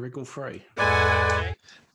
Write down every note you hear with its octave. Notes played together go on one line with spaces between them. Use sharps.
E2 G#2 G#3 A4 B4 D5 F#5 G#5